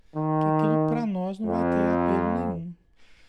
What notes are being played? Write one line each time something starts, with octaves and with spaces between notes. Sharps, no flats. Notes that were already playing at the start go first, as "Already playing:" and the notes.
D#3
F2